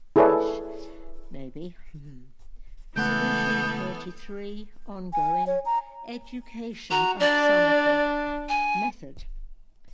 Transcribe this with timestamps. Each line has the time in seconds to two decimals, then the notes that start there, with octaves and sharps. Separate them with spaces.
0.16 E4 G#4 A4 B4 C#5 D5
2.96 C#2 E3 A3 B3 A4 F#5 G6
5.13 G#5
5.47 C#5
5.66 A#5
6.91 F#4 A#5
7.20 D4 D5
8.49 G#5